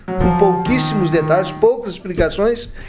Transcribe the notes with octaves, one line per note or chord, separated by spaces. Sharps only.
F#3
F3
D#3
D#3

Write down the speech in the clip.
com pouquíssimos detalhes, poucas explicações,